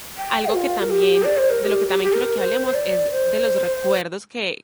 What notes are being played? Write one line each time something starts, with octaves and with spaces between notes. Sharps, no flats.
G5
F4
A#4
G4
D5
C5
A#4
G4
G4
G4
A#4
C5
C5
D5
C5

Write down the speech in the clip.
Algo que también, de lo que también quiero que hablemos es de los recuerdos que,